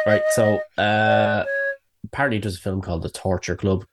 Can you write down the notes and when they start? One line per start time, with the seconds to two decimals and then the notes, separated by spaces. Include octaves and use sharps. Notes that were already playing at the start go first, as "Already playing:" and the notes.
Already playing: D#5
1.06 D5
1.44 C#5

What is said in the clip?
Right, so uh, apparently there's a film called The Torture Club.